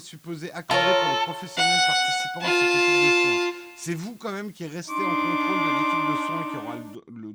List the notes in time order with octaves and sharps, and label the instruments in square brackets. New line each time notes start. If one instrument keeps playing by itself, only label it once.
[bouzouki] F4 A#4 C#5 [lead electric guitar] A4
[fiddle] F#5
F4 A5
[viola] D4 D#4 [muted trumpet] C6 [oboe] D6